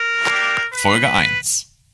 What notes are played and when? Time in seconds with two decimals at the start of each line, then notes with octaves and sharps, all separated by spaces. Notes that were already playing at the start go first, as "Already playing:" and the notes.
Already playing: A#4
0.27 A#3 D4 G4
0.72 B4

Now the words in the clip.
Folge 1.